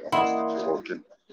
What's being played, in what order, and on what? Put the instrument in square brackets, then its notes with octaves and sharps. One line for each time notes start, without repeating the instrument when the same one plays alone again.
[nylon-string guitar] E3 D5 F#5 [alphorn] A#3 [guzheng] E4 [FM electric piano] D#5 C6